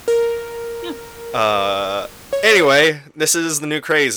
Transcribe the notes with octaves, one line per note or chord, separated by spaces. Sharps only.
A#4
C#5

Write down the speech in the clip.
Yeah. Uh. Anyway, this is the new craze.